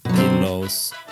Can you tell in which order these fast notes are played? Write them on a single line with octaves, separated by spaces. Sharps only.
B2 F#3 D3 C4